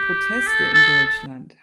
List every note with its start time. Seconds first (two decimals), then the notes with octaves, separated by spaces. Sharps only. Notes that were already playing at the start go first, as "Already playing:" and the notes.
Already playing: G4
0.47 A4
0.74 A4